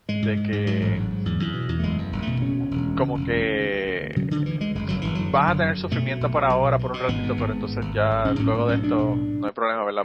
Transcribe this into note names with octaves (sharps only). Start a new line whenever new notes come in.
G#2 G#3
G#2
G#2
G#2
G#2 F#3
A1
G#2
G#2
E2
E2
B2
E2
A3
F#1 G#3
E2
F#1
B2 A3
C#3 C#4
D2
E1
D2
C#3
E1
D2
D2
D2
D2
D2
D2
C#3 F#3
D2 D3
D2 E3
D2 G#3
F#1 G#3
F#1 F#3
F#1 E3
D3 F#3
D3
F#1
F#2
F#2
B2 A3
B2
B1
B2
B1
B2
B2
B2
G#1 B3
G#2
G#1
G#2
G#2
G#1
G#2
G#1
B1 C#4
A2 C#4
A2 B3
B1 C#4
A2 D4
B1
A2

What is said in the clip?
de que como que vas a tener sufrimiento por ahora, por un ratito, pero entonces ya luego de esto no hay problema, ¿verdad?